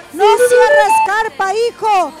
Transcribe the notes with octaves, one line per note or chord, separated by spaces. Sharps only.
G#4
B4
B4
D5
A5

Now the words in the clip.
No cierres carpa, hijo.